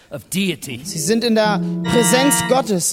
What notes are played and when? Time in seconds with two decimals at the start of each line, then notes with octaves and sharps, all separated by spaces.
0.83 E3 G3 G#3
1.45 F3 G#3 E4
1.84 D#3 A#3 E4 A#4 B5 A#6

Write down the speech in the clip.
of deity. Sie sind in der Präsenz Gottes